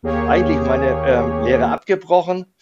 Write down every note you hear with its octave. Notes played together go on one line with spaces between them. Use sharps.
D#2 A#3 G4 G#4 C#5